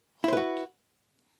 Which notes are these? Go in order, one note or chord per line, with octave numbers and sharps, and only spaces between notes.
E4 F#4 B4 C5